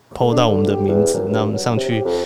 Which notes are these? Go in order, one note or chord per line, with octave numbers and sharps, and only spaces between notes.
A3
D4
D3
D2
G4
E2
F#2
G2
F#3
C3
G4
F2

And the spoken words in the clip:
po 到我们的名字，那我们上去